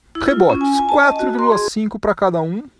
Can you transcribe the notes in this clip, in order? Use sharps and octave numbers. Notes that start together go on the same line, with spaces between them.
E4
F4
C#4
G#5
G#5
A5
D#5
F#4
C6
G#4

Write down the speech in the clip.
Rebotes, 4,5 para cada um,